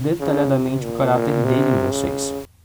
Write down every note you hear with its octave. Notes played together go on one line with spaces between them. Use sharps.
C#3
C3
A#2
A#2
C3
C#3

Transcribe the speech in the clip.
detalhadamente o caráter dele em vocês.